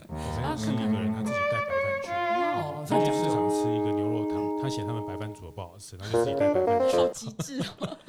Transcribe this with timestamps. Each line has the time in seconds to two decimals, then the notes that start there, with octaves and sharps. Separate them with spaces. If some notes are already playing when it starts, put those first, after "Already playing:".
0.10 D#2
0.58 A2
1.28 D5
1.71 C#5
2.08 F4
2.92 D#4 G#4
6.13 A#2
6.26 C#3
6.40 D4
6.55 F#3
6.67 A#3
6.80 C4
6.93 F2